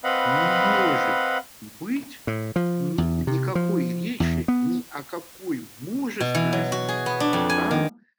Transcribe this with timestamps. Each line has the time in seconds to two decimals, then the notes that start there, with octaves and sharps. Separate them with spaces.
0.04 C4 B4 D#5 F5 F#5 B5
2.27 A2
2.56 F3
2.98 E2
3.27 C3
3.55 F3
4.20 E2
4.48 B3
6.20 B2
6.35 E3
6.53 F#3
6.72 F#4
6.89 G#4
7.06 B3
7.20 D4
7.33 F2
7.50 G#5
7.71 D#3